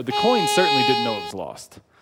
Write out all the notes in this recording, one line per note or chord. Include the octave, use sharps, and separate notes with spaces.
G#4